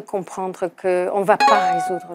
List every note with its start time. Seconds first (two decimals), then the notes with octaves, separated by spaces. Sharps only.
1.40 G#5
1.47 C#5
1.55 F#5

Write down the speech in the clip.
comprendre qu'on ne va pas résoudre